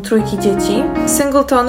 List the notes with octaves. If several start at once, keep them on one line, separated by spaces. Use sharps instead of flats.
C2 G#4
F4
F3 D#4
C#4
A#2 D#4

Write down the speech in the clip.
trójki dzieci. Singleton